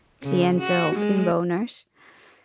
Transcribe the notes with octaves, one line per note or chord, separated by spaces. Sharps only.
C#3
F#4
G#3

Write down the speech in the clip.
cliënten of inwoners.